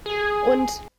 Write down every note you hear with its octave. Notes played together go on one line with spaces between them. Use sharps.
G#4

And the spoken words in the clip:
Und